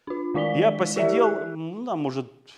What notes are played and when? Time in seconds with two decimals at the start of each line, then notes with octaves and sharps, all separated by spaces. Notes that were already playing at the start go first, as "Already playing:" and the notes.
0.07 D4 F4
0.34 D#3 G#3 E4 D5 B6 G7
0.96 E4 G4 D5 E5
1.24 F#6